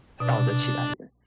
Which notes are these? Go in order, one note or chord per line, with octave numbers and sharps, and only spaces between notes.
B2 D4
C3
B2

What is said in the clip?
倒得起来的，